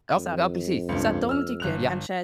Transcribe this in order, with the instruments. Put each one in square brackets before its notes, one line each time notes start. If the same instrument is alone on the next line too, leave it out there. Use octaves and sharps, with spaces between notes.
[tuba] F2
[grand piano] C#2 G2
E6 F6
G1 F#6 F7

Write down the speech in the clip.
Ja, Alltså- ja, precis. Så att de tycker Ja. kanske...